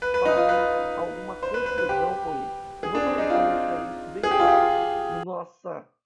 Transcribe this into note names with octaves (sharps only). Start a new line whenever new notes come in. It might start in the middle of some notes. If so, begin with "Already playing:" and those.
B4
B4
D#4
F4
B4
C5
B4
B4
B4
G4
G#4
D4
C4
D#4
F4
G#4
G4
F4
G4